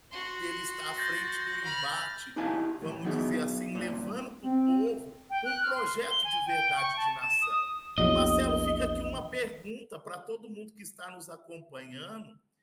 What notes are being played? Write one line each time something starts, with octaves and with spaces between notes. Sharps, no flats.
F#4 C6
G6 A6 A#6
B5 F6
D#4 E4 G4 F5 G#5 A5
A2 E3
F#3 B3 D#4 G#4 E5
G2 A#2
C4
G5
F#6
F6
C6
G7
G#5
G5
C#6
A5
E7
D#6
A#1 E2 F#3 D#5